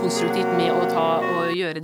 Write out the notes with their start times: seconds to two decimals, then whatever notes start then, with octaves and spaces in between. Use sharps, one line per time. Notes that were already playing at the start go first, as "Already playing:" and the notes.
Already playing: C3 F#3 A#3
0.15 G#4
0.30 F#4
1.21 F#4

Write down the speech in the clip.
konstruktivt med å ta og gjøre